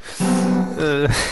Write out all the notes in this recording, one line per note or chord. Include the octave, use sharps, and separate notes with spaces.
F#3 G3 B3 C4 F#4